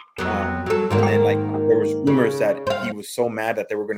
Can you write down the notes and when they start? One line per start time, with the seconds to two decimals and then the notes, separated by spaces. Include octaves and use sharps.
0.18 F2 F#3 B3
0.66 F#3 A4
0.90 G#2 D#3 A#3
2.07 C#3
2.67 C5 F5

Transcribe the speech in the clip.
Um, and then like there was rumors that he was so mad that they were going